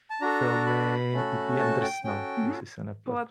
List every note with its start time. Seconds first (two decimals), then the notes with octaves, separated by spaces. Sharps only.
0.10 A5
0.21 D4 F#4 A4 A#5
0.66 B5
1.13 A3 C#4 F#4 A4
1.59 A5
1.82 G5
2.04 C#4 F#4 A4 G5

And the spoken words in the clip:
filmy P.T. Andersona, Mhm. jestli se Paula nepletu.